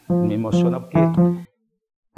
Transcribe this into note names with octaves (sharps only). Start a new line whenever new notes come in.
F3
F3
E3
F3